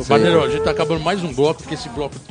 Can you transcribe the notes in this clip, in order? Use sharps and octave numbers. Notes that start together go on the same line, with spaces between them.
A4